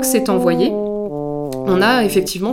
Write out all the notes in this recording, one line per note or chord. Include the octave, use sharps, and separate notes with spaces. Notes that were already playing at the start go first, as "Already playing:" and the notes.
Already playing: C4
B3
G#3
D3
C3
D3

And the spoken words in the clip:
que c'est envoyé, on a effectivement